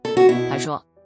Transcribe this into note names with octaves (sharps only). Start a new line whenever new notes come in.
A4
F#4
B2 E4